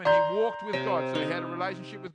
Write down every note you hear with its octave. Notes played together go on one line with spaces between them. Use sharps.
D5 A#5 C6 G6
C3 C#5
D#4